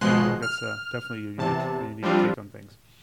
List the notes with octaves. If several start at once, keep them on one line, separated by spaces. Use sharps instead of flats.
G#1 B2 F3 G#3 C6 F#6
F6
E2 C3 A5
F3 G3 C4 D4 F4